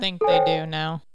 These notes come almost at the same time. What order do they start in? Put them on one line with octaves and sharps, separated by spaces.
A4 G#5 C#5 C5 G5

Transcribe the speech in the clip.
think they do now.